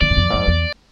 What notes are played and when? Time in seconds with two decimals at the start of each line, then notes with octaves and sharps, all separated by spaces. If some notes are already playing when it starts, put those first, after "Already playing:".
0.01 D3 D5
0.10 G2
0.17 F2
0.33 F2
0.47 E2